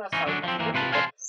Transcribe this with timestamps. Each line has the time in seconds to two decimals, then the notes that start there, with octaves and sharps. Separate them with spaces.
0.13 E3 C#4 D#4
0.26 D3 F#3 D4
0.43 F3 C4
0.59 E3 A#3
0.74 C3 F4 B4 F5 A5
0.92 F5 G#5 A5 C6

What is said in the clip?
rasa itu maksudnya jidah